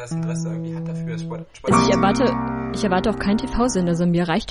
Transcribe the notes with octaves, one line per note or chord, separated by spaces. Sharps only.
E3
C2 A#3 C#6 D6